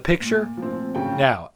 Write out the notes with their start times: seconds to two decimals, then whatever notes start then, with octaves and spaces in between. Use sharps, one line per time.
0.20 A#2
0.57 F3
0.62 C4
0.95 C#3 G5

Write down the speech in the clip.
picture? Now,